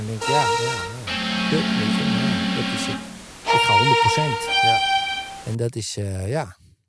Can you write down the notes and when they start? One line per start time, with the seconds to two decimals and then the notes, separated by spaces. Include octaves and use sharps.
0.21 A#4 A#5 E6 F6
1.08 F#3 A3 C4 C#4
3.48 A#4
4.49 G5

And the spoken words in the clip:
En denk je, ja, ja, ja, kut, weet je. Maar ja, dat is het. Ik ga 100%. Ja. En dat is, eh, ja.